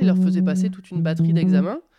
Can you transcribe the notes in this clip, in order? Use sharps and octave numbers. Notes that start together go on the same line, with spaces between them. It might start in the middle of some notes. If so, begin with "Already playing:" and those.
F#3
E3
E3
F#3